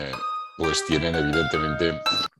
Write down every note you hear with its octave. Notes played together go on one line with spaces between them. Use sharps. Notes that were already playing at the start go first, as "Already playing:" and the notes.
D#6
G4
E4
F#5
F5
D#4
E6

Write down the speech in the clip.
pues tienen evidentemente